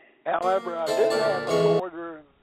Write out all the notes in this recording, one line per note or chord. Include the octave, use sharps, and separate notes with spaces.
A#3
C4 E4 A4 C5 D#5
D2 A#2 D5 A5
F2 A2 E3 G#3 C#6